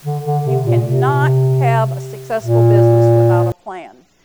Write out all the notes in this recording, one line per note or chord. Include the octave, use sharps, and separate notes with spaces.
D3
D3
C3
A#2
C3
A#2